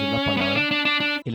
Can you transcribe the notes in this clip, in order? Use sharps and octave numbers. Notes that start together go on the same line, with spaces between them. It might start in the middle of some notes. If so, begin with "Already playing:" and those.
Already playing: C#4
B3
C#4
D4
D4
D4
D4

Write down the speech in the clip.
es la palabra, el